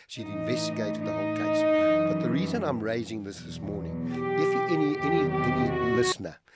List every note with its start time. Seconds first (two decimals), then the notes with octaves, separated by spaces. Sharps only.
0.20 A2 E3 D#4
0.98 D#4
1.76 F#2 E3
3.34 E2 B2 F#3
4.13 G4
4.91 E2 C3 D#3 F#3 G4
5.31 G4
5.70 F#4